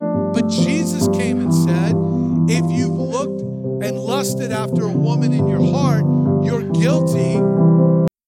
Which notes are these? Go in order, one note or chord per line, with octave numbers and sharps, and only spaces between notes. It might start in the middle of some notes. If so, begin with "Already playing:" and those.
Already playing: F3 A3 D4
G2
A3
F3
D4
G2
B3
E3
F4
G2
B3
E3
F4
G2
C4
G3
C3
C3
C4
G3
C3
C3
F3
D3
B3
G2
F3
D3
B3
G2
G3
E3
C4
C3
G3
E3
C4